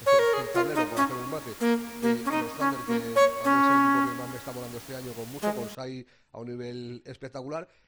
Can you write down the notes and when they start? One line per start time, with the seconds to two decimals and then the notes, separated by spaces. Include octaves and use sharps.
0.06 C#5
0.19 A#4
0.33 G#4
0.54 F4
0.75 D#4
0.97 C#4
1.60 A#3
2.02 A#3
2.25 C#4
2.31 D#4
2.60 C#4
2.87 A#3
3.16 C#5
3.44 C#4
5.42 G#3